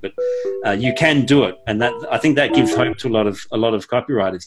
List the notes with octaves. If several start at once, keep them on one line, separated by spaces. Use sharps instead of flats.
B4
G4
E5
A#4 A#5 B5
E4 D5 F#5
G#4 F5